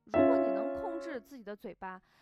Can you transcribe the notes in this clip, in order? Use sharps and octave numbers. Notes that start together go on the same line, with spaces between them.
C#4 F4 E5